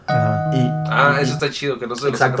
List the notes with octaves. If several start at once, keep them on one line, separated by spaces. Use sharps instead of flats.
D#3 D#5 F#5
D#3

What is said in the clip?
Ajá. Y, Ah, y- eso está chido, que no se lo Exacto.